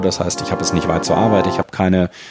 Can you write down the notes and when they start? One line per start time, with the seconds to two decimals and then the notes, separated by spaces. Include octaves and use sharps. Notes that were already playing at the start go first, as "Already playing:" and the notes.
Already playing: F2 C#3 F3
0.30 G2 G3 A#3 C#4 F4
1.03 C3 F3 C4 F4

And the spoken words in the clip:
Das heißt, ich habe es nicht weit zur Arbeit. Ich habe keine